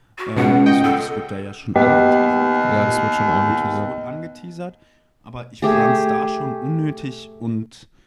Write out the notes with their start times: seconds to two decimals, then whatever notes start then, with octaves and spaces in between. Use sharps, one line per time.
0.18 F#4
0.36 C#2 B2 F#5
0.66 D#5 G5
0.83 A4
1.76 D#2 B3 G4 D#5
5.62 A3 G4 G#4